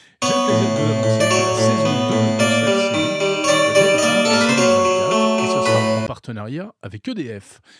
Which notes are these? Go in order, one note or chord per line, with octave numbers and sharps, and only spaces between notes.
B3 C#5
A2
A2
A2
D5
F#3 C#5
A2
B3
A2
A#3 D5
G3
D#3
G3
C#5
D#3 D5
G3 D5
D#5
A#3 D5
A4
A#3 A#4
B4
C5
F#3 C#5
F#3
A3
F#3
A2 B4